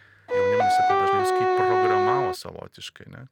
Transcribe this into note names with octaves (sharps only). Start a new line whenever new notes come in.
B4
F#5
G4
F#4